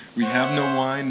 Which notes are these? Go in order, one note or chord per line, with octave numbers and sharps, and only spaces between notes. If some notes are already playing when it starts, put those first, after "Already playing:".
C5 C#5 E5 F#5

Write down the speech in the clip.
We have no wine.